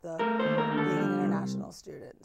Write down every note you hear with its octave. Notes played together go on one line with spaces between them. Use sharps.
A3 A#4
C5
D#2
A#4
D3
A4
G3
C2